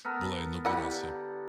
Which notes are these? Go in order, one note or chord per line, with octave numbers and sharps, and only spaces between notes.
B3 A4 A#4
D3 E4 G4 F#5 B5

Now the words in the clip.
была инаугурация